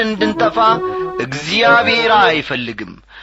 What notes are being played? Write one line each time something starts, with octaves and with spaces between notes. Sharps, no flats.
F2 D#4
C#3 E3 E4
E2 E4
C#3 E3 F#4
G#2
E3
G2
D3
F#2
C#3 E3 C#5
G2 C5
B4
D#3 A#4
E2
B2